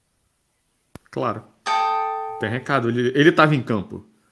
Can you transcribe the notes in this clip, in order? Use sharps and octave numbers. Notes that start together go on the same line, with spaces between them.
A4 G5 D#6